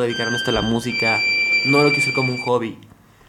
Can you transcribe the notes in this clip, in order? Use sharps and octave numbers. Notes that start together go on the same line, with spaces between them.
G6
D7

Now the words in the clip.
dedicarme a esto a la música, no lo quiero hacer como un hobby.